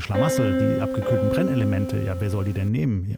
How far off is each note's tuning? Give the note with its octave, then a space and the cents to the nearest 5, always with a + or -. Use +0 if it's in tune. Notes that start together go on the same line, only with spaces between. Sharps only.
C4 +5
C4 -5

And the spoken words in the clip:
Schlamassel, die abgekühlten Brennelemente, ja, wer soll die denn nehmen?